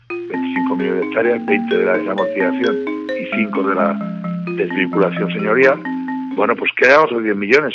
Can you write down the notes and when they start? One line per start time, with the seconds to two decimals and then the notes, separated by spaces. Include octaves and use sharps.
0.10 F4
0.34 C4
0.56 C4
0.80 G#4
1.02 D#4
1.25 A#3
1.48 A#3
1.71 G#4
1.94 D#4
2.18 C#5
2.40 C4
2.64 G#4
2.87 D#4
3.09 C5
3.32 G#3
3.55 C#4
3.79 G#3
4.01 F3
4.24 F3
4.47 F4
4.70 C4
4.93 F3
5.17 F3
5.39 G4
5.63 D#4
5.85 C4
6.08 C4
6.31 C#4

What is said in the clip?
25 millones de hectáreas, 20 de la desamortización y 5 de la desvinculación señorial, bueno, pues quedan otros 10 millones.